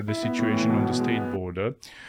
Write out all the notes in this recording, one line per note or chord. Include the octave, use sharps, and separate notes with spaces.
E4
B3
A2
E3
B2
B3
G#3
B3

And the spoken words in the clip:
the situation on the state border.